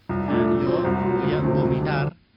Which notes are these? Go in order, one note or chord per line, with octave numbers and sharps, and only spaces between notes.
C2
A#2 A3 D4
A#2
F#3 C4
C2 F#4
A#2 F#3
D2
C3 D#3 A3 C4
D2
D3 G3 D4